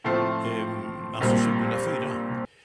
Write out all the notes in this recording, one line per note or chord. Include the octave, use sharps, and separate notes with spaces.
A2 F3 A3 C4 F4
A#1 A#2 G3 C4